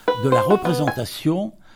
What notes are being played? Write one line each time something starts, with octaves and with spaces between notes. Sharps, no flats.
B4
C5
F#4
B3
G#5